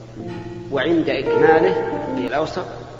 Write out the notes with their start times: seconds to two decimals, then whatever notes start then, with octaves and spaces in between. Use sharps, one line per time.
0.16 A2 F3
1.26 A#4
1.33 A4
1.92 D4
2.07 C4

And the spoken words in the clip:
وعند إكماله أي الأوسط